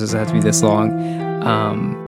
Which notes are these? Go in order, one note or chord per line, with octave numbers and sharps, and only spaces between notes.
F2
E3
F4
G4
B4
A3